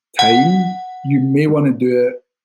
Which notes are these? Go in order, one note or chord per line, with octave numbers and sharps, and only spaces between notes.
F#5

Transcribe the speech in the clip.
time, you may want to do it